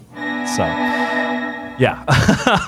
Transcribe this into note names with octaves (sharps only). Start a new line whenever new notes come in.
B3 D4 E5 G#5 A#6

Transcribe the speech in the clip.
So, yeah,